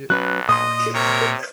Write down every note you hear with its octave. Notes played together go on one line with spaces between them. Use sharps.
B1 F#3 C#4 B4 F#6
A#2 D#5 C6 D#6
C3 A#4 C#5